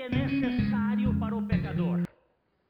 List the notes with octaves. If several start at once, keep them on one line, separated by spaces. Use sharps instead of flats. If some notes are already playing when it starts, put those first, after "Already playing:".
F2 C#3 B3
C#4
B3
F#2 C#3 G#3
F2 C#3
F#2 C#3 F3
D#3
F3